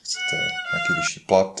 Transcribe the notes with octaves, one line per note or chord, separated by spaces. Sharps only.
F#5
F5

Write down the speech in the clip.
Chcete nějaký vyšší plat?